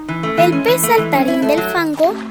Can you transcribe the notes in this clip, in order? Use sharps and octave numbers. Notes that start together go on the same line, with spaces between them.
E3
A3
E3
C#4
E3
A3
E3
C#4
E4
A3
F#3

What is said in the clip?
El pez saltarín del fango